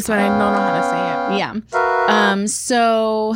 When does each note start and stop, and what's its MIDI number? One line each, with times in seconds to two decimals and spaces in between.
0.16 1.37 59
0.16 1.37 61
0.16 1.37 77
0.16 1.37 79
1.74 2.29 66
1.74 2.29 70
1.74 2.29 71
1.74 2.29 76
1.74 2.29 77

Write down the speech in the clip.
is, but I don't know how to say it. Yeah. Um, so